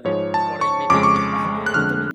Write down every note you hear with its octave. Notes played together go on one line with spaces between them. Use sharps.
G#2 F3 G#3 C#5
A5
C#6
F2 C#3 G#3 D6
C#6
D6
F#6
F2 D3 G#3 F6